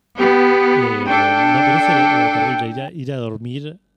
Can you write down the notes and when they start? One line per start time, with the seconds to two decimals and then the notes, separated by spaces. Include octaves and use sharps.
0.18 B3 G4
1.07 D4 A4 G5